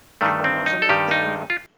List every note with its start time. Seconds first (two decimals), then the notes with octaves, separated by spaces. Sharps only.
0.21 G2 D#3 G3 A3
0.44 C4
0.66 D#4
0.82 A4
0.89 G2 D#3 G3 G4
1.11 D#4
1.50 F4